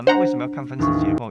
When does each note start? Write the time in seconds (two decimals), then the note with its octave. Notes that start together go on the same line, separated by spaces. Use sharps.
0.07 D4 C5 F#5 A#5
0.79 A1 D#2 C4 D4 C#6